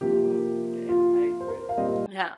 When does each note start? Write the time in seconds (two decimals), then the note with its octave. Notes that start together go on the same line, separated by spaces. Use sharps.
0.01 C3 F3 A#3 G4
0.89 F4
1.40 C5
1.48 A#4
1.69 F5
1.77 A#2 G3 C4 D#5